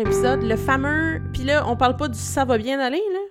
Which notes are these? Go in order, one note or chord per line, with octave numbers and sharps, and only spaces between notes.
F#1 E2 G4